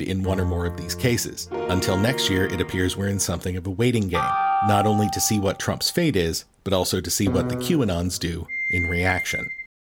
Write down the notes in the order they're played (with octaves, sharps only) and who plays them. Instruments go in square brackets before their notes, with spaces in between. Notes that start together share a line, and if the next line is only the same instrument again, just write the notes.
[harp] F2
[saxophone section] D#3 F4 [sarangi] A#3 [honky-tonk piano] F#4 A#4
[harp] G5 A5 D6 D#6 F6
[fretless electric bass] B2
[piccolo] C7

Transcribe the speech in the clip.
in one or more of these cases. Until next year, it appears we're in something of a waiting game, not only to see what Trump's fate is, but also to see what the QAnons do in reaction.